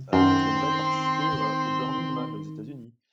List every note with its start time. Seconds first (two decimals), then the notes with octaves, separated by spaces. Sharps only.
0.13 F#2 D#3 C4 C6